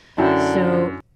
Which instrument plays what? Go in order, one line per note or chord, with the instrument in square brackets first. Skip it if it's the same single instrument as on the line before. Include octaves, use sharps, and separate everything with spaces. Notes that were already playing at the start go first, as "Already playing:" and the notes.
[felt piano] F#2 [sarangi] D3 [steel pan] E4 G5 A5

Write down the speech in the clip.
So